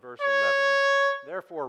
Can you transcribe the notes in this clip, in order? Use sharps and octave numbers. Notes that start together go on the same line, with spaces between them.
C#5